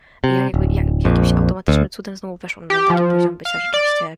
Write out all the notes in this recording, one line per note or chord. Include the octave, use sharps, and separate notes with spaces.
C3
D1
A#1 F2
D2
G4
F3
F5
D5